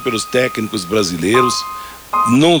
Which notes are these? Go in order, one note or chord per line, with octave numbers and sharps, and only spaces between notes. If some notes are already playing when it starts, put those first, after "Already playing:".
Already playing: D#6
C6 D#6
C6 D#6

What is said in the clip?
pelos técnicos brasileiros, não